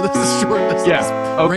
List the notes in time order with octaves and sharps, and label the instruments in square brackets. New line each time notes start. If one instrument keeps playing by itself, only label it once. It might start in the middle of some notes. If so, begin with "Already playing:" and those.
Already playing: [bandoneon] C#4
[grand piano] B2
F#3 A3
[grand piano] A2 [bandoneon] C4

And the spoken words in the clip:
This is short. This Yeah, is okay.